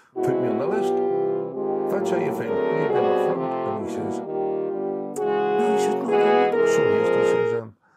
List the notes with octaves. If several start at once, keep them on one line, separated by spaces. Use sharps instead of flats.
B2 G#3 C4 E4 F#4
B2 F#3 B3 F4 G4
C3 E3 G3
D#3 G#3 C4 F4 G4
A2 F#3 A#3
D3 F#3 A3 C4 G#4 A#4
B2 G3 C4 F#4 G#4
C3 F3 A3 C4 F4 G4
B2 G3 A#3 E4 F#4
D#3 G3 A#3 F4 G4
D3 G3 B3
C#3 E3 G#3 F#4 G#4
C#3 F#3 A#3
E3 G#3 B3 F#4 G#4
C3 E3 G#3 C4 G#4 A#4
A#2 F3 G#3 C4